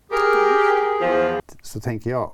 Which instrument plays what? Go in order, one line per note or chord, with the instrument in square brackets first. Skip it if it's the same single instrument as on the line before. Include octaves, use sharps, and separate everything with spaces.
[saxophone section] G4 A#4 [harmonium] G#4
[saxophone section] E2 F3